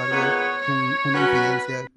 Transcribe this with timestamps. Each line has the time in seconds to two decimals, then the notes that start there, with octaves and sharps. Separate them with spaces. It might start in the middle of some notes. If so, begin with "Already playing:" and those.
Already playing: C#5
0.09 A#2 G#3 B3
0.61 C#5
1.14 F#3 C#4 F#4 B4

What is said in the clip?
algo, un- una infidencia